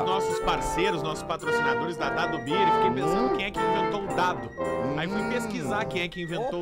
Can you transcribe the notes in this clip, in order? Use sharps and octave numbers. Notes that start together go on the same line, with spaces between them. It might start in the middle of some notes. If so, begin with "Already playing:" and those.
Already playing: D2 C3 F3 A4
F2 D3 G3 C4
D2 C3 E3 G3
G2 E3 A#3 A#4
A2 E3 G3 A#3 A#4
E2 C3 G3 A#3 A4
C2 C3 F3 G4
D2 C3 E3 A3 A4
C2 A#2 G3 C4
E2 E3 G3 C4 C5
E2 C3 G3 C4 A#4
E2 C3 G3 C4